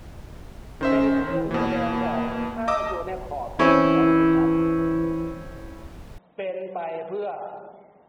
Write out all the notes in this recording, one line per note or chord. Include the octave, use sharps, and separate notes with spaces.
D#3 C#4 C5 E5
E3
B2 E3 A#3
D#5 D6 E6
E3 C4 C#4 E4